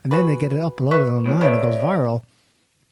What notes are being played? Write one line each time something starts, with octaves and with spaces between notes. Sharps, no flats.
F#4 G#4 B4
B4 E5 C#6
E2 A2
C3 A3 B3 C#5 D5 E5